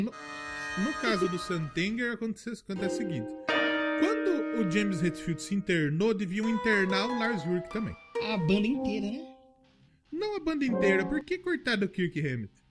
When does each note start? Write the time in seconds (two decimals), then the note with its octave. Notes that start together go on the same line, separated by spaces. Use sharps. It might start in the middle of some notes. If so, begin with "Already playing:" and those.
0.12 D3 D#5
2.76 D#4 F4 G4 C5
3.49 D#4 A#4 D5
6.43 B4
6.73 C#5
6.90 B4
7.09 G#5
7.24 E5
7.71 D6
8.15 A#4
8.75 C4
10.68 F#3 G#3 C#4 C5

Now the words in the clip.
No, no caso do Santenger acontece, acontece o seguinte, quando o James Hetfield se internou, deviam internar o Lars Ulrich também. A banda inteira, né? Não a banda inteira, por que cortar do Kirk Hammett?